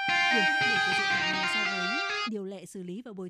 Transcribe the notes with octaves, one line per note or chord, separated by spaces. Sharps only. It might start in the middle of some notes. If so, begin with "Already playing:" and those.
Already playing: G5
F4
D#4
G#4
G#4
G#4
G4
F4
D#4 G5
D#4
F4
G4 F5
G#4